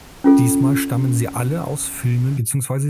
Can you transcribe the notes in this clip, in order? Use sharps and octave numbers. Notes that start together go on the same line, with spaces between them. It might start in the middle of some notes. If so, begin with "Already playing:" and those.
C#4 F4 A4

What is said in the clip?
Diesmal stammen sie alle aus Filmen bzw.